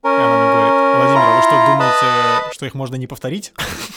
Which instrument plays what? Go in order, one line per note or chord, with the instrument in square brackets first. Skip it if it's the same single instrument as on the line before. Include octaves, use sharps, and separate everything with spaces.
[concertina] C#4 A#4
E4 F4 A#5
B4 D#5 A5 B5